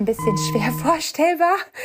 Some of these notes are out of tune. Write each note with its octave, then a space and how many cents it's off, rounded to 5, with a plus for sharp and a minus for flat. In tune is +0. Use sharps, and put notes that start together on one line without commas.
D#3 +0 B5 +45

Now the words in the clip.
ein bisschen schwer vorstellbar,